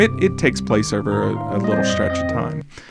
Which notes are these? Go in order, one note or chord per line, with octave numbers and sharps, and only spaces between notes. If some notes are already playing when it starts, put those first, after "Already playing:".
Already playing: G2 C3 D6
C3
C2
C2
D#3 D6
D4
A2 A#5
C6
A2
F5
G3
D#5
C4 C5
D5
F2 D#5
C4 D#5
D#3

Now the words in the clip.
It it takes place over a, a little stretch of time.